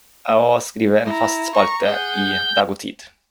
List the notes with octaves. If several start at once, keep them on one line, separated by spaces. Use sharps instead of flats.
E4 A#5
A#5 C#6
G#4 F#5 G6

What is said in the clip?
å skrive en fast spalte i Dag og Tid.